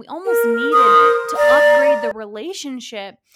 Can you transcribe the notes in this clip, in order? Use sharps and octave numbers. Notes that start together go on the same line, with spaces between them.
A#4
A#4 C5 D#6
D5 A#5